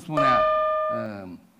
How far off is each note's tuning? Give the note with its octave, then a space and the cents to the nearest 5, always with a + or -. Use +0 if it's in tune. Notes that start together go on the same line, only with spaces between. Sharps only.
D#5 +0 D6 +45